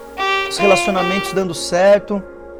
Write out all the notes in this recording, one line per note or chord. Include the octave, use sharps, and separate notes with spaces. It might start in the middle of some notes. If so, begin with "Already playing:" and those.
G4
F4
G4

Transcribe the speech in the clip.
os relacionamentos dando certo,